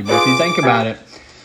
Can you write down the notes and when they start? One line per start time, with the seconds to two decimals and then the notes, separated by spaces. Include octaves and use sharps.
0.09 F4 G#4 B4 D5 D6
0.63 G4 B4 E5 G#5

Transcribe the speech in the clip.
But if you think about it,